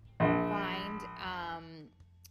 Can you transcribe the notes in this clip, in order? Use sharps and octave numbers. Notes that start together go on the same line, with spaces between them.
A#1